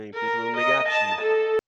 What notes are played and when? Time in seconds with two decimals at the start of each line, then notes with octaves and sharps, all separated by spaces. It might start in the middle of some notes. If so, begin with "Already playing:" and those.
0.14 A#4
0.57 D#5
0.89 A5
1.21 A4